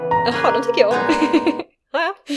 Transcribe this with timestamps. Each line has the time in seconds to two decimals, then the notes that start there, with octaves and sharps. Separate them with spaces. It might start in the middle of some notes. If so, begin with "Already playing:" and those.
Already playing: C#3 E3 B3 B4
0.11 A#5
0.31 A#3 C#4 G#4 B4
0.91 A#2 G#3 B3 D#4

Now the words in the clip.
Jaha, de tycker jag om. ja, ja.